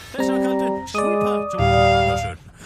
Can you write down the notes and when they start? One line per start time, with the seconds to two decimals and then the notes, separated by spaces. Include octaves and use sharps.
0.19 G3 C4 A#5
0.95 G#3 D5 D#6
1.59 D1 G3 F5